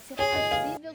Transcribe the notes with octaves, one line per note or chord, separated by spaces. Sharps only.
G#4 C#5
D#5
F5